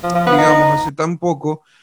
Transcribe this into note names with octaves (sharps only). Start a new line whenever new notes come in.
F3
F3
B3
D#4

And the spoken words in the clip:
digamos, hace tan poco,